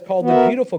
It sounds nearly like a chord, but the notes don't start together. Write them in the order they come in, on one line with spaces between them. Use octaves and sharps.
B3 F#4 E5 A#4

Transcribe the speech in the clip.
called the Beautiful